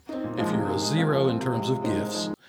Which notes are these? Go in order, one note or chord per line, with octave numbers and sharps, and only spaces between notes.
C4 D#4
A#2
F3 G#3 F4
C3
D#3 A#3 G#4
G#3
C4 F4 A#4
F3
C4 F4
C3
G#3 F4
C3
D#3 G#3 D#4 C5
G#2
F3 G#3